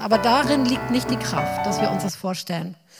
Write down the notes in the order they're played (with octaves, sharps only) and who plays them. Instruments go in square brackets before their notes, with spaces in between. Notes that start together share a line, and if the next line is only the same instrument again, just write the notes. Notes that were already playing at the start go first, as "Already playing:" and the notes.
[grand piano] C2 B4 D5
B2 A3
C2
B2 A3
F#2 D5 F#5
F#5 A5
D3 A3
E5 G5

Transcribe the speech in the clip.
Aber darin liegt nicht die Kraft, dass wir uns das vorstellen,